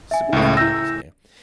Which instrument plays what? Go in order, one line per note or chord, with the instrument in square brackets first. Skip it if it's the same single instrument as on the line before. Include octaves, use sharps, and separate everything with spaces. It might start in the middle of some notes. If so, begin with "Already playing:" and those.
[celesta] E5 G#5
[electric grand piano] C#2 A2
[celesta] E4 G6 A#6 [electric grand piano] E6